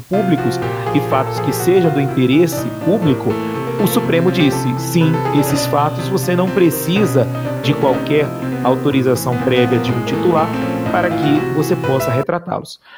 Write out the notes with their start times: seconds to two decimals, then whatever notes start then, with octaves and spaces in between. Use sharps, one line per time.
0.13 C3 F4
0.38 F3 F#4
0.62 A#2 G4
0.86 F3 G#4
1.11 A#2 A4
1.27 A4
1.35 F3 G#4
1.48 G4
1.59 C3 F#4
1.76 F#4
1.84 D#3 F4
2.08 C3 E4
2.33 E3
2.52 D4
2.57 A2 D#4
2.81 F3 D4
3.02 A3
3.06 A2 A#3
3.30 E3 A3
3.54 C3 A3
3.67 A#3
3.79 F3 A3
3.92 A#3
4.03 C3
4.16 C4
4.28 F3 C#4
4.40 G4
4.52 C3 A4
4.77 E3
5.01 C3 B4
5.14 A4
5.25 E3 G#4
5.37 D4
5.47 B2 C#4
5.56 D4
5.99 C3
6.23 F3
6.47 C3 C4
6.72 D#3
6.96 B2 C#4
7.35 D#4
7.45 C3 D4
7.57 C#4
7.64 A3
7.69 E3 A#3
7.81 C#4
7.88 D4
7.93 C3 D#4
8.10 E4
8.18 F3
8.42 C3 C4
8.52 B3
8.62 D#3 C4
8.91 A2
9.15 E3
9.32 B3
9.40 A#2 C4
9.56 B3
9.64 F3
9.72 A#3
9.89 A2 G#3
10.07 A#3
10.13 E3 A3
10.37 A#2 A3
10.53 C4
10.62 F3 C#4
10.86 A2 D#4
10.98 E4
11.11 E3 F4
11.23 F#4
11.35 C3 F#4
11.59 E3
11.84 A2 B4
12.00 E5